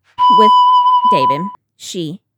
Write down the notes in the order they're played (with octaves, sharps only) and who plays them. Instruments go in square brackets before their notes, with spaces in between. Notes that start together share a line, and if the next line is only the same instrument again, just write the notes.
[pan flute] B5